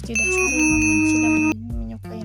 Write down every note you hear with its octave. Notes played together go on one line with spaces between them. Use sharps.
E7
F#4
D#7
C#4
D#4
E7
E7